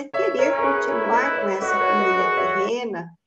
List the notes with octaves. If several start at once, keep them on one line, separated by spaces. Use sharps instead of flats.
C#5 E5
A#4 C#5
C#4
A#4
G#4 B4
E4 A#4 C#5
B4 D#5
C#5 E5
F#4 B4 D#5
A#4 C#5
B4 D#5
G#4 B4
C#5 E5